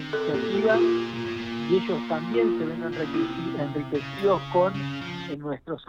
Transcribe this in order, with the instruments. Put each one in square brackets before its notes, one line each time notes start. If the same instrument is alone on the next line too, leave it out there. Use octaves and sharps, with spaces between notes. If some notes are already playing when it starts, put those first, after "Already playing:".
Already playing: [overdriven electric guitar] C3
[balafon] A4
[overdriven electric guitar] A#2 [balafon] G4
[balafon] G4
[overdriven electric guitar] B2
[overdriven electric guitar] A#2 [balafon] F4
[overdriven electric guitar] A#2
A2
A#2
[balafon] F4
[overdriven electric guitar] D3
C#3
[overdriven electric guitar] C3 [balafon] E4
[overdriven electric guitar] C#3
C#3
F3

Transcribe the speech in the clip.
iniciativa y ellos también se ven enriquecidos con nuestros